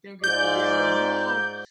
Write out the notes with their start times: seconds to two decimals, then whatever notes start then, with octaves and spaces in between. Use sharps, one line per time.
0.24 G#2 F4 D5 G6